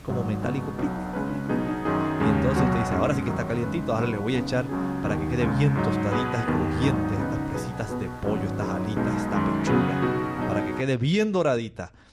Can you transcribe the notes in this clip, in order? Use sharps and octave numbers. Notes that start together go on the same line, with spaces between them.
G#1 G#2 F#3
C#2 B2 B3 F#4
B1 B2 F#3 B3
C#3 G#3 C#4 B4
B2 F#3 B3 D#4 G#4
F#2 D#3 F#3 D#4 G#4
D#2 C#3 G#3 C#4
B1 B2 F#3 B3 F#4
G#2 G#3 C#4
F#2 D#3 F#3 D#4
C#3 G#3 D#4 B4
B2 F#3 D#4 F#4 B4
C#2 C#3 B3 D#4
C#2 C#3 F#3 C#4 G#4
D#2 D#3 B3
C#2 C#3 G#3
G#2 F#3 D#4
B2 B3 G#4 B4
D#2 D#3 B3
G#1 G#2 F#3 D#4
C#3 B3 D#4 B4
B1 B2 B3 G#4 B4
B2 B3 F#4 B4
G#1 G#2 F#3 C#4 B4
F#2 F#3 D#4 G#4 B4
B1 B2 G#3 D#4
F#2 D#3 G#3
C#3 F#3 B3 G#4 B4
B2 B3 D#4 F#4
B2 F#3 D#4 G#4